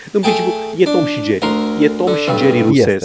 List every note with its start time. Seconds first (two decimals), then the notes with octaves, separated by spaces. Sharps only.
0.23 A3 G#4 G5 A5
0.86 D4
1.42 D2 A#4 C6
2.07 D3
2.28 B1 G2